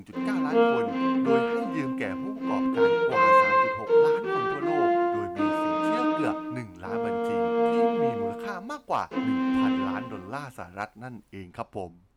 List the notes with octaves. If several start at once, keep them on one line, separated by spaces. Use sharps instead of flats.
C4
A#3
C4
A#3
C4
C4
C4
A#4
C5
A#4
G4
F4
D#4
A#3
C4